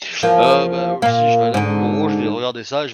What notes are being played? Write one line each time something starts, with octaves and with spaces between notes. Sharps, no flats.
E2 F3 A#3
A#2 A#3
G#2 D3